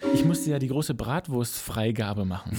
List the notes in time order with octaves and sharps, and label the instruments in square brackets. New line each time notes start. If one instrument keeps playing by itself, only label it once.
[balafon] C4 C#4 D#4 G4 C#5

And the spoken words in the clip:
Ich musste ja die große Bratwurstfreigabe machen.